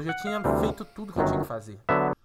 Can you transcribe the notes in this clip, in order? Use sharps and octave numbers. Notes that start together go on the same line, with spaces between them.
F#5
F5
D2 C3 E3 G3
G1 F#2 D#3 F#3
D3 F#3 B3 E5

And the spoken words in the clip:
Eu já tinha feito tudo que eu tinha que fazer.